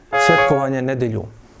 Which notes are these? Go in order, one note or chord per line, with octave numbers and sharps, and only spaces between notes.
G#4 C#5 F5
C#5 F5